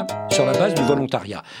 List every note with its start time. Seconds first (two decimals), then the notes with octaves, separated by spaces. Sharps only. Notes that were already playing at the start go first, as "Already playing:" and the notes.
Already playing: E5
0.09 G#2
0.31 G3
0.54 E3
0.76 D#2 F5